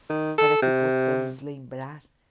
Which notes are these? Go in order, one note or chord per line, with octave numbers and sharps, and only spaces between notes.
D#3
A4
C3